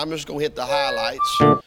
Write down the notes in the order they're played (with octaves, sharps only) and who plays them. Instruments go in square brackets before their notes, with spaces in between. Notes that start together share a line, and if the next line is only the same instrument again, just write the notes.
[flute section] C#5
D6
[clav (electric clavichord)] A#2 D3 A3